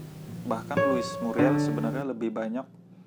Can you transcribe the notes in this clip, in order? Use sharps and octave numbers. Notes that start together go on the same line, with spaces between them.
C#5
D3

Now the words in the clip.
bahkan Luis Muriel sebenarnya lebih banyak